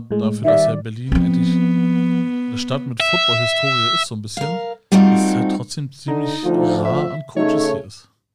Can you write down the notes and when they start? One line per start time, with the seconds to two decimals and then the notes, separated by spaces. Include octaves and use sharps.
0.11 A2 G#3
0.45 D#3 G3 D5 E5
1.12 F3 B3 C4
3.00 E5
4.37 A#4 F5
4.92 G3 A3 C4 D#4 F4 F#4
6.08 D3 D#4
6.44 D2 F3 F4
6.85 E5
7.36 C#3 A3 D#4 C#5